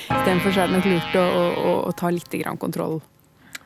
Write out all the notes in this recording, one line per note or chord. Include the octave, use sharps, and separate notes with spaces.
A#1 F2 G#2 C3 D#3 C5 G#5 E6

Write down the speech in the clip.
Istedenfor så er det nok lurt å, å, å, å ta litt grann kontroll.